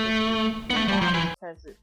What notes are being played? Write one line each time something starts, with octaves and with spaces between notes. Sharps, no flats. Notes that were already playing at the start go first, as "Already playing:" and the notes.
Already playing: A3
B3
A3
G3
F3
E3